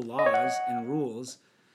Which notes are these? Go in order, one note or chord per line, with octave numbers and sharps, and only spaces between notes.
D#5
C#5
F#5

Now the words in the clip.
laws and rules,